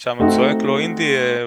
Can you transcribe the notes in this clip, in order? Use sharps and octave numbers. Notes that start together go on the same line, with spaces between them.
A3 C4 D#4 F#4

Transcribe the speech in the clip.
שם צועק לו אינדי, אה,